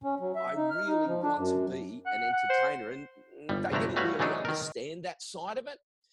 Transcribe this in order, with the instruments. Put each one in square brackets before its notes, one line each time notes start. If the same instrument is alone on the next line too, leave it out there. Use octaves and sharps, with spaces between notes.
[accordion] C#4
F#3
E5
D#4
F6
D#4
F3
D4
F#2
[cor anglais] F#5
F#5
[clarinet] C5
[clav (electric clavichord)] G1 G3
G1 C3 A3 D4 E4 A#5
G3 A3 F#4 B4 C#5 F5
E3 F#3 A3 D4 D#4
D#3 A#4